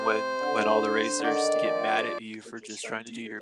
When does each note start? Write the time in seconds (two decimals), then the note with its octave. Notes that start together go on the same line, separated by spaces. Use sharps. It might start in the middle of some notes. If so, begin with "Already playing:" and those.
Already playing: C3 C5
0.41 D3
1.19 D3 D#3 D5
1.65 F3